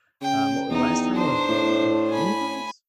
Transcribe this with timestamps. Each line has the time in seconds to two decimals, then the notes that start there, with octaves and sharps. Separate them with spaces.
0.21 C#3 G5
0.71 E2 D#4
1.14 D4 C5
1.49 A2
2.10 G#5 B5